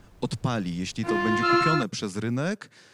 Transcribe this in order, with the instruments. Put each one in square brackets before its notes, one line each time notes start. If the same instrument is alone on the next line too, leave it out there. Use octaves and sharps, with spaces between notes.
[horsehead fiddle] F4
[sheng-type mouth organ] E6 F6